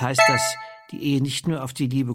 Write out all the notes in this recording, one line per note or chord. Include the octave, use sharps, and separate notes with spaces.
E5 A5 C7 C#7